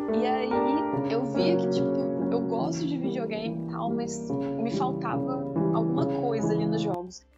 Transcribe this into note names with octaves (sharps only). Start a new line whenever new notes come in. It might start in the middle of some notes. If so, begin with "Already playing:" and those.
Already playing: D4 G4 A#4
A3
D4 G4 A#4
C#3
F#3 A#3 C#4
C#3
F#3 A#3 C#4
E3
G3 A#3
E3
G3 A#3
C#3
E3 G3
C#3
E3 G3
C#3
E3 G#3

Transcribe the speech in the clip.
E aí eu via que, tipo, eu gosto de videogame e tal, mas me faltava alguma coisa ali nos jogos.